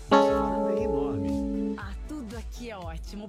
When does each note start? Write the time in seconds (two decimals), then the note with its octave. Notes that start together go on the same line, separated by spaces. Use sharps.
0.12 G#3 C#4 A4